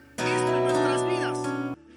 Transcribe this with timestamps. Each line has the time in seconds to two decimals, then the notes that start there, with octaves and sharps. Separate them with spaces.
0.18 B2 F#3 B3 D#4
0.47 E4
0.69 D#4
0.75 D4
1.44 C#4